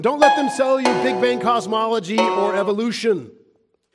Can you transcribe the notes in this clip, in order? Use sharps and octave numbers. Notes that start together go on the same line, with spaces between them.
G#5
B2
F#3